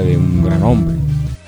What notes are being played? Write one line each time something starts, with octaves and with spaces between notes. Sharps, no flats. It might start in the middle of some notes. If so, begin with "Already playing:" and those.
B2 D3
C#2 E3
C#2 E3
B2 D3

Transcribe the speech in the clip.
de un gran hombre,